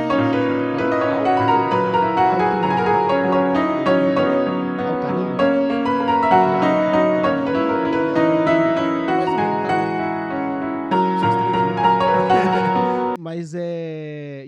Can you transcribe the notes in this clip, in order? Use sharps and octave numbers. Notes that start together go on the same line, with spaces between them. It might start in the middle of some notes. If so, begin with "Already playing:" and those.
Already playing: A#3 D#4 D#5
C#4 C#5
A#2
B4
A#2
E4 B4
D#5
C#4 C#5
E4
F#4 F#5
A#2 B5
A#4 A#5
F#3 B4 B5
A#4 A#5
E4
F#4 F#5
F#3
G#4 G#5
F#3 A#5
G#5
A#4 A#5
G#4 G#5
F#3
C#4 C#5
F#3
C#4 C#5
D#4 E4 D#5
F#3 C#4 C#5
B3 C#4 C#5
F#3
B3
F#3
A#3 C#4 C#5
A#3
B4 B5
A#3
A#4 A#5
E5
F#3 F#4 F#5
F#3 D#4 D#5
F#3 D#4 D#5
A#3 C#4 C#5
B4
E4
A#4
E4
B4
E3 D#4 D#5
E3 E4 E5
C#4 E4 E5
E3 F#4 F#5
A#5
G#3 G#4 G#5
E3 F#4 F#5
E4
C#4
E4
F#3 A#4 A#5
A#2 A#4 A#5
F#3 A#4 A#5
G#5
F#3 A#4 A#5
C#5
B4
F#3
F#4 F#5
F#3
A#4 A#5
B3